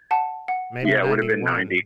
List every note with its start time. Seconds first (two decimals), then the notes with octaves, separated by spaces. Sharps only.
0.11 F#5 A5
0.48 F#5
0.85 E5
1.22 A4